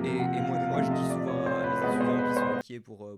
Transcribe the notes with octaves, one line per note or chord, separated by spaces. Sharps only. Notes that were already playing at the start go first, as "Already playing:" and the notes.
Already playing: C3 F3 A#3
F#5
F5
F5
C3 F3 A3 E5
D#5
D5
C#5
C5
B4
B2 G#3 B3 B4
C5
B4
C5